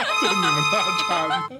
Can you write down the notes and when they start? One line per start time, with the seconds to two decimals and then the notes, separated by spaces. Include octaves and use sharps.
0.11 A4 C6 D#6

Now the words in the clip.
就是你们那产的。